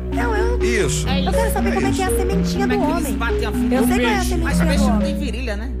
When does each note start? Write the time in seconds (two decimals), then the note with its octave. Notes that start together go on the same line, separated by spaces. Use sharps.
0.12 C#4
0.36 F#4
0.60 F#4
0.85 D#3
1.10 F#3
1.33 C#5
1.58 A#3
1.83 C#4
2.07 A#4
2.32 F3
2.56 B3
2.80 C#4
3.05 C#4
3.29 G#4
3.54 B3
3.78 B3
4.03 F4
4.27 F#4
4.51 F3
4.75 G#3
5.00 C#5